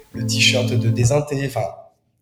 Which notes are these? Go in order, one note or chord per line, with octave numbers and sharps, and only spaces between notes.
A2 A3 C4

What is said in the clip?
le t-shirt de désinté, enfin,